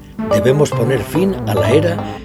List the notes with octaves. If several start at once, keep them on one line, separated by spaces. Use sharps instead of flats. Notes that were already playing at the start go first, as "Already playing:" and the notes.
A3
G#3 D5
C3 C5
D3
C3
A2 B4
B2
A2
G#2 D4
E4
D4
C4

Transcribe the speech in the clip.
Debemos poner fin a la era